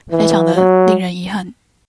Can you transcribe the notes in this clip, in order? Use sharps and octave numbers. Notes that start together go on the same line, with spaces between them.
E3
F#3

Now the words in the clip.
非常的令人遗憾。